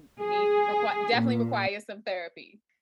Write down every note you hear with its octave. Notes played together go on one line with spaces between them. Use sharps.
G#4
A#2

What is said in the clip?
needs require definitely requires some therapy.